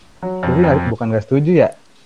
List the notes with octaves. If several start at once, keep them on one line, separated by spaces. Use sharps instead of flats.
F#3
F2
F2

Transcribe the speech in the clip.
gue sih nggak- bukan nggak setuju ya.